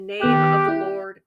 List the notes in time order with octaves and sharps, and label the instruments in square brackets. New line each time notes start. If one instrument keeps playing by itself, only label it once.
[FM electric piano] D#3 B3 F#6 [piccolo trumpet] G4
[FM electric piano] E4